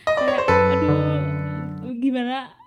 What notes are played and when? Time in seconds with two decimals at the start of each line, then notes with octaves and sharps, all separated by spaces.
0.07 D#5
0.17 D5
0.28 C#5
0.38 C5
0.48 F#2 A4 B4
0.88 D3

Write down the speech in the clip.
kayak aduh gimana?